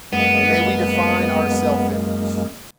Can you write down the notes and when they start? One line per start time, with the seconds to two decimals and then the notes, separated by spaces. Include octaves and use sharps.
0.13 F#2 G#3 A#3 B3